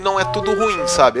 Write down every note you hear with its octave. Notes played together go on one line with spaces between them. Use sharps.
B2
G4
D#6
F3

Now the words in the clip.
não é tudo ruim, sabe?